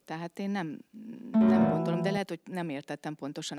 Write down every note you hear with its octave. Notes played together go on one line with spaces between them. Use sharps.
A3
F#2
B2
A#2
E3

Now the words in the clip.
Tehát én nem, nem gondolom, de lehet, hogy nem értettem pontosan.